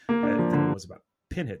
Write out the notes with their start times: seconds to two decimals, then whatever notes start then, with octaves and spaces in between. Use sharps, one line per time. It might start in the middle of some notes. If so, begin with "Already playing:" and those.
0.09 A#3
0.23 D4
0.39 F3
0.53 D3